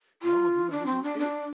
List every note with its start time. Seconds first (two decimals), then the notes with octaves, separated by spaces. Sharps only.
0.22 F4
0.70 D4
0.86 C4
1.03 D4
1.19 D4